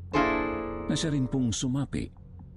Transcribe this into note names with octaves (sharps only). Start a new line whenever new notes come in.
A#3 D4 E4 G#4 A4 C5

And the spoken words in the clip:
na siya rin pong sumapi